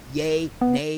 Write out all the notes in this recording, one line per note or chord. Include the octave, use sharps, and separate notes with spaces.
B3